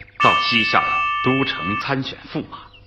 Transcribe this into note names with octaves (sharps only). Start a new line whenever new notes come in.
D6 A6 C#7 E7 F7 G7